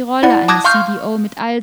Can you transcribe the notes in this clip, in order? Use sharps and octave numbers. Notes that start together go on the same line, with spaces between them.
E4 D5 F#5
A5 D6 D#6 F#6 G#6 A#6
F5 C6 C#6 F6 G6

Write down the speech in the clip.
Rolle eines CDO mit all